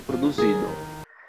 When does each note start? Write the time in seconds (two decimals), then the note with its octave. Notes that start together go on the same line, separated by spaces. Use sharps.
0.09 F3
0.23 D#2
0.38 D#3 G#4
0.53 D#2
0.67 D#3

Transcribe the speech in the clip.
produzido.